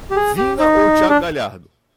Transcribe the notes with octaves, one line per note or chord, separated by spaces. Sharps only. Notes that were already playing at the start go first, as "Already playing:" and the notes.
G4
G#4
G4
D#4
D4